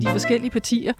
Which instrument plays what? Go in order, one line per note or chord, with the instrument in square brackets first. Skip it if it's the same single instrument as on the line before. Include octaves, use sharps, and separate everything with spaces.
[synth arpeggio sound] A#2 F#3 A#3 D4 [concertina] C5
[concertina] E5